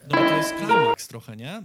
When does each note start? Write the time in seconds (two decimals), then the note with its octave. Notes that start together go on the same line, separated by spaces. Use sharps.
0.13 E4 D#5
0.69 A#4 A#5